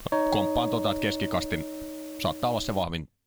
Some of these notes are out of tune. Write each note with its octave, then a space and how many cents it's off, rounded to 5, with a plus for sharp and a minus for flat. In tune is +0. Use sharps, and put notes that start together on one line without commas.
D#4 +0 C#5 +15